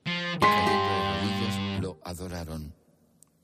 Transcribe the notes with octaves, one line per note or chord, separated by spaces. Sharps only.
F3
G2 G#3 C6 B6
G4